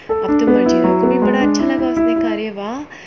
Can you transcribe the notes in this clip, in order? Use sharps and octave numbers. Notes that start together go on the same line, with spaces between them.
A4
D4
B3
E4
F#3
B3
G#3
D4
E4
E4
E4
E4